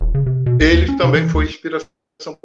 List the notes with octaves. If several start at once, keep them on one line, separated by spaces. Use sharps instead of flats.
D#1
C#3
C3
B2
B1
D#2
C#4
C3
E3
D2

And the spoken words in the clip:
Ele também foi inspiração.